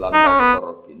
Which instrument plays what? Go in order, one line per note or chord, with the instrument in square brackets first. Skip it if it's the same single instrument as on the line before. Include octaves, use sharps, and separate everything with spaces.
[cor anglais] D#4
C#4
B3